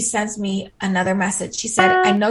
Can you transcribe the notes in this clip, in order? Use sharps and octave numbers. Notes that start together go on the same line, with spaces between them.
F#4